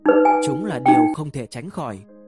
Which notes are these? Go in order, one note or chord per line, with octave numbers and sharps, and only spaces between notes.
D#4 B4
G#5
D#4 G5